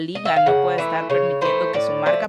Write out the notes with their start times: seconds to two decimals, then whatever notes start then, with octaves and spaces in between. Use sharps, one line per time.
0.15 D#5
0.25 E5
0.36 F5
0.46 C#3 F#5
0.78 E3 A3 E5
1.10 C#3 C#5
1.42 E3 A3 C5
1.74 A2 D5
2.06 F3 A3 D5